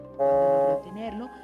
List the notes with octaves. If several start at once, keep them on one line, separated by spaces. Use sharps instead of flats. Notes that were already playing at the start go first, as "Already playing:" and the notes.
C#3